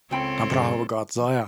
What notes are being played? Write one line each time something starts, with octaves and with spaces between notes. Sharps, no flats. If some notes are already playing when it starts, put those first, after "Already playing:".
C#2 C4 A4 C#5 G5 B5
G2 C#3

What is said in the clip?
Dan praten we God zeggen.